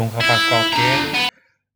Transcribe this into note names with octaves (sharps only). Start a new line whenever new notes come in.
E4
D4 A#5
B3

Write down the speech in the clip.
um rapaz qualquer,